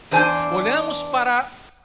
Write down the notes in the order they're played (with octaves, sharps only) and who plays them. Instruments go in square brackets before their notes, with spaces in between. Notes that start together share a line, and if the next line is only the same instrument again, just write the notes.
[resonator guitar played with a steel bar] E2 D4 C5 G#5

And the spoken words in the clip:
Olhamos para